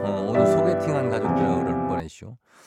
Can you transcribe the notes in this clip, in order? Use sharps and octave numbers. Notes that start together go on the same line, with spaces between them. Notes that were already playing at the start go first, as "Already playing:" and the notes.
Already playing: G2 E3 G3 B3 D5
G2 E3 G3 B3 D5 E5
E2 C3 F3